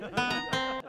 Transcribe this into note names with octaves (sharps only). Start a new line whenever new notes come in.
B3
A#5
C4